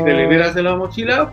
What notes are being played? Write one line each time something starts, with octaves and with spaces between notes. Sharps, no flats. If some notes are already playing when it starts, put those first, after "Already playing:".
Already playing: E3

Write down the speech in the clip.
te liberas de la mochila,